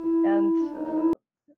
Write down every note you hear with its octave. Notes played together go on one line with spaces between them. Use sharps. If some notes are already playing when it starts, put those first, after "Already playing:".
Already playing: E4
D4
D#4
D#4
E4